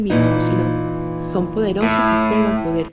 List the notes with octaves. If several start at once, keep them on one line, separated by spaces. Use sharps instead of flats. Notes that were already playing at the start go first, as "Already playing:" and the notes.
A#2 E3 D#4
A2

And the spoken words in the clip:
mismos, sino son poderosos de acuerdo al poder